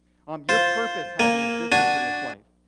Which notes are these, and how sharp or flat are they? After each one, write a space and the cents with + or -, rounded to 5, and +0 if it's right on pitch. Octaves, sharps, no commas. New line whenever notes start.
F4 +0 C5 +0
A#3 +0 G#5 -10
D4 +0 F#4 +0 G#5 +0